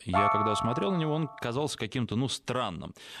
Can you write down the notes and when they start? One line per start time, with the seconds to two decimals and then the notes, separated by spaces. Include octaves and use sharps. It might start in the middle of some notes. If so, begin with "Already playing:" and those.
0.14 E5 F5 A5 C#6 D6 E6